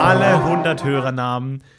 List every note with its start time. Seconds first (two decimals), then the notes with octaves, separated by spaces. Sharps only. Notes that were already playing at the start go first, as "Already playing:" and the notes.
Already playing: C3 D#3 F#3
0.26 F#4
0.36 F4
0.46 E4
0.57 D#4
0.69 E4
0.81 F3 F4
0.93 C3 F#4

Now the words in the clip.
Alle drauf. 100 Hörernamen,